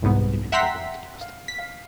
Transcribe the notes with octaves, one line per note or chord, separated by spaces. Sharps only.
C2 G#2 B3
E5 F#5 G5 A#5 C6 B6
B6